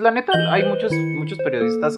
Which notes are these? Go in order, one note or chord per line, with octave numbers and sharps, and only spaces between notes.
E3 D#5 G6 F#7 G7
B4 C5
D#3 E4 C#7
C5
A#3 A4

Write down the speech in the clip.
la neta, hay muchos, muchos periodistas